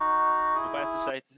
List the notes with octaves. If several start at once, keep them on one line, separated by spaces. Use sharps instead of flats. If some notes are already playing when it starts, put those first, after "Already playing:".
Already playing: D#4 F#4
E4 G#4